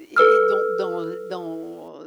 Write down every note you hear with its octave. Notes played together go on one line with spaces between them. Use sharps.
A4 B4 E6 F6